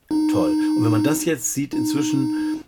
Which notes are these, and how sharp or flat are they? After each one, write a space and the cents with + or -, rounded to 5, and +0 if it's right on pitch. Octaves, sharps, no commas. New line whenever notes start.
D#4 -15
D#4 -15